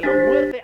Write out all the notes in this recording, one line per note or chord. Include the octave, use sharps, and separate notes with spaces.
D4 G4 C5 A6 B6